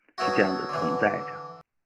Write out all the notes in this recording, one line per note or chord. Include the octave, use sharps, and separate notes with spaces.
F#3 A3 B3 E4 F#4
D3 E3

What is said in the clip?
是这样的存在着。